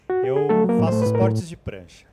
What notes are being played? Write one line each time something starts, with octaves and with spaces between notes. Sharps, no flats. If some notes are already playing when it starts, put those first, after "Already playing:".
F#4
G4
G#4
F#3 A3 A4
F#3
A#3 A#4
A2
A3 C5
A2 B4
A#4
A2